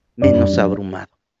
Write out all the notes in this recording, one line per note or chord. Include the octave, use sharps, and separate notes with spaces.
G2 D5
G2
F#3